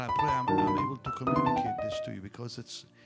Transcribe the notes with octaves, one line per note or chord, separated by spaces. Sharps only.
B5
A5
B5
G2 D#3 F#3 A5
A5
B5
C6
E6
C3 E3 B3 D#4 D#6
C6
A5
G5
F#5
D#5
D#5